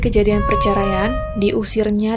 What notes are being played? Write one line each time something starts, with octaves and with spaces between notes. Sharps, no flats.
C#5
D#5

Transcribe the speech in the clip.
kejadian perceraian, diusirnya